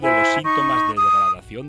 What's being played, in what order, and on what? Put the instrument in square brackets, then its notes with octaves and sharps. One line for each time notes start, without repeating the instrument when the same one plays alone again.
[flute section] E4 C5 G#5
D#4 C#6
D#6